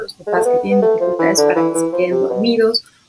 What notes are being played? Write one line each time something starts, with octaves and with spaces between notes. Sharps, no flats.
G#3
A3
B3
B3
A3
F3
E3
D3
E3
E3
F3
C3
B2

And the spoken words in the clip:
Los papás que tienen dificultades para que se queden dormidos